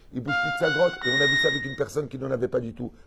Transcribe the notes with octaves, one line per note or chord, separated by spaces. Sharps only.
F5
F#5
A#6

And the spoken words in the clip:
Il bouge plus de sa grotte. Et on a vu ça avec une personne qui n'en avait pas du tout.